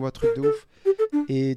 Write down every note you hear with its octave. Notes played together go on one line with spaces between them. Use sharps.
A#4
A4
G4
A4
D4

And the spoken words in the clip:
vois, truc de ouf. Et